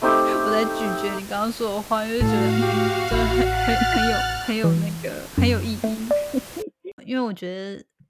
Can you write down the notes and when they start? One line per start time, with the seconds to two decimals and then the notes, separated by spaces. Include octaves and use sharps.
0.02 A3 C4 D#4 G4
2.20 A2 F#4 A4 F5
2.62 G4
3.11 A1 E4
3.45 F#5 F6 F#6 A6
4.64 E3
5.38 F#2
5.84 A3
6.11 D5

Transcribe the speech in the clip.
我在咀嚼你刚刚说的话，就是觉得嗯，真的很很很有很有那个很有意义，因为我觉得